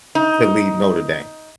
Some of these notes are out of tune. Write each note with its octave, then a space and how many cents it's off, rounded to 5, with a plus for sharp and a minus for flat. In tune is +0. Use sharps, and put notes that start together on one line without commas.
D#4 +15